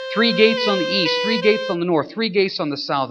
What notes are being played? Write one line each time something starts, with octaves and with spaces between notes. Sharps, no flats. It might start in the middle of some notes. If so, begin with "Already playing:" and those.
Already playing: C5
B4
C5
B4
C5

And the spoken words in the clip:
Three gates on the east, three gates on the north, three gates on the south,